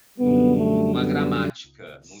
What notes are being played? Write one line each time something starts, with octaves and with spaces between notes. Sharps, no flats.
F#2 D3 G3 B3
A3
B3